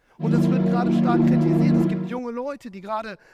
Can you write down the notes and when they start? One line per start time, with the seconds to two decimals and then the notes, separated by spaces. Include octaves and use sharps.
0.18 D#3 F#3 A#3 E4 F4